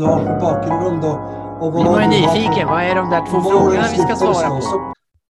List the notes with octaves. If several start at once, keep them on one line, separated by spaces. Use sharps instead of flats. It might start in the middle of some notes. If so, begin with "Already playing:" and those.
A#1 G#2 F3 A#3 C#4 B4 D#5
D#5 F#5
C#5 F5
G#5 B5
A#1 G#2 F3 B3 G#5 B5
F#5 A#5
G#5 B5
F#5 A#5
G#5 B5
A#5 C#6
G#5 B5
G#5 B5
B5
F1 F2 D#3 F#3 A#3 F#5 A#5
F5 G#5
F#5 A#5
G#5 B5
G#5 B5
A#5 C#6